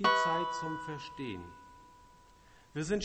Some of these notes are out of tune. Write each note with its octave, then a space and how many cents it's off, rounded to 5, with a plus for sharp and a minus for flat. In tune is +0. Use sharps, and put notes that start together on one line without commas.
B4 +0 E5 -40 C#6 +0